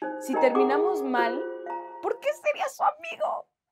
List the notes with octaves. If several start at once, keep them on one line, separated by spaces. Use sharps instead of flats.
D#4 C5
D#4 A#4 D#5 G5 A#5
G#4 F#5 D6
F4 C5
F5 A#5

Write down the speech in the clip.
si terminamos mal, ¿por qué sería su amigo?